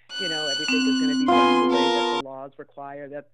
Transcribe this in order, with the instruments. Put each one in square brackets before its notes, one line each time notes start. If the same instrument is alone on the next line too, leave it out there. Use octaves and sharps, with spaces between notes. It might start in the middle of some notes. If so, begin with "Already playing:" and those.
[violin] F#6
[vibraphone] C4
[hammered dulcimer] B3 F4 [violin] G#5 C6
[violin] A#4 A5